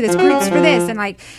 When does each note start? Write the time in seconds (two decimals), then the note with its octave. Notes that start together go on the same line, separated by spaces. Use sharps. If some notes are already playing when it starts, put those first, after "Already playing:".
0.07 F3
0.18 F#4
0.29 C#4
0.40 G3
0.51 F3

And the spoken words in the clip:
There's groups for this and like